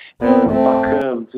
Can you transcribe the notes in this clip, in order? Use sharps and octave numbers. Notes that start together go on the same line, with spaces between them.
B3 C4
A3 C4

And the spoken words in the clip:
eh, pak eh,